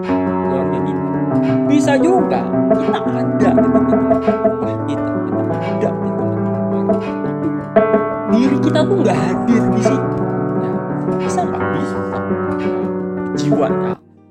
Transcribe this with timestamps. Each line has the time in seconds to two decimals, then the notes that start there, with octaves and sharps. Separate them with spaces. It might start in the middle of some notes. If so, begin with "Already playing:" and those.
Already playing: F#3
0.09 F#2
0.26 F#3
0.44 F#3
0.61 D3
0.79 D3
0.96 D3
1.14 D3
1.31 C3
1.49 C3
1.66 C3
1.83 C3
2.00 B3
2.18 F#3
2.35 F#3
2.53 C3
2.70 A3
2.88 A3
3.06 B2
3.23 D4
3.40 E2
3.57 A3
3.75 A3
3.92 A3
4.10 A3
4.27 A3
4.44 A3
4.62 A2
4.79 D4
4.97 D4
5.15 F#3
5.32 A2
5.50 E3
5.67 G3
5.84 E3
6.02 G3
6.19 A2
6.37 G3
6.54 G3
6.71 G3
6.89 A3
7.07 D4
7.24 D3
7.42 D4
7.59 D4
7.76 A3
7.93 A3
8.11 D4
8.29 G3
8.46 B2
8.63 B2
8.81 B2
8.98 G3
9.16 B1
9.34 B1
9.51 B2
9.68 F#3
9.85 A3
10.03 D3
10.21 F#3
10.38 D3
10.55 F#3
10.73 F#3
10.90 D3
11.07 F#3
11.25 G2
11.42 F#3
11.60 G2
11.77 G2
11.95 G2
12.12 G2
12.30 F#3
12.48 D4
12.65 F#3
12.82 F#3
13.00 F#3
13.17 D4
13.34 D3
13.52 A3
13.69 F#3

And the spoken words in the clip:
uh, keluarga kita? Bisa juga kita ada di tengah-tengah rumah kita, kita ada di tengah-tengah keluarga kita, tapi diri kita tuh nggak hadir di situ, ya bisa nggak? Bisa, ya jiwanya